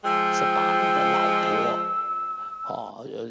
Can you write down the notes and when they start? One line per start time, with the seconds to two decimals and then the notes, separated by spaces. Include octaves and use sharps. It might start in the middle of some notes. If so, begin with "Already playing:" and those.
0.04 F3 G#3 G5 E6